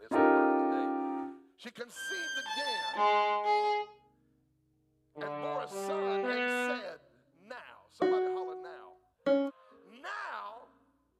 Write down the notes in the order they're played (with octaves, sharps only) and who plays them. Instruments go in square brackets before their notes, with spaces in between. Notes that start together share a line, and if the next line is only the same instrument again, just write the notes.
[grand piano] C#4 D#4 F4 G4 A4 A#4
[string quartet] G6
A5
G#3
G#4
[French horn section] D3
G3
B3
[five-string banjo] F#4
C#4